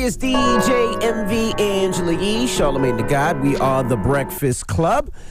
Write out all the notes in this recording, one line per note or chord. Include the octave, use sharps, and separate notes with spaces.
G#2
C#5
F#3 B4
C#5
F#3
G#2
F2
C#3
F2
F#3
F#2
C#3
F#2
F3
C#2 B4
C#3
C#2
F#3
F#2
F3
F3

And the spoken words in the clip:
It's DJ Envy Angela Yee, Charlamagne the God. We are the Breakfast Club.